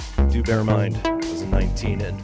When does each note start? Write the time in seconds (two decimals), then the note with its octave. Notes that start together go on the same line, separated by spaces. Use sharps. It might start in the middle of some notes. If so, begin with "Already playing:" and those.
0.18 C#2
0.51 A1
0.70 A2
1.05 E4
1.52 F#1
1.85 F#1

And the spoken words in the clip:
do bear in mind, was a 19 and